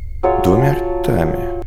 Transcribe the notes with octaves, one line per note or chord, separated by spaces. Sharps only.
F#3 G#3 F4 C#5
A5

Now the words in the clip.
Двумя ртами.